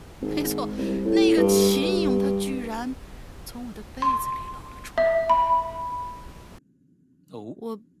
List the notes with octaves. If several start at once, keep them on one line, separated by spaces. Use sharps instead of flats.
G#1
C2
A2
G2
G2
C6
E5
B5